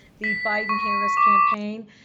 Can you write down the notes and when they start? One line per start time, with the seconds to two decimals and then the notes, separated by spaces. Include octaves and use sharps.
0.24 B6
0.69 C#6
1.17 D6